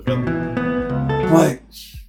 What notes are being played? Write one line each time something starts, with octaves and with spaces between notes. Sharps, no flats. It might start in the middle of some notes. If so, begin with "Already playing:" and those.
B2
E3
B3
C#2
A4
F#3